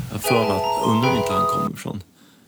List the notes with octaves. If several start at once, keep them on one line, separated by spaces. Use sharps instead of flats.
G#4 B4 E5 G5 G#5
A5
A#5
C6
G#4 B4 E5 G5 B5
D#6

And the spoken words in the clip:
Jag för mig att, undrar om inte han kommer från